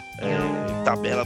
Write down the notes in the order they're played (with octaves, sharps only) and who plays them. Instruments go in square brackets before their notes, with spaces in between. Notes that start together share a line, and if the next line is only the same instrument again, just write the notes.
[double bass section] D3 [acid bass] G#3
[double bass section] G#2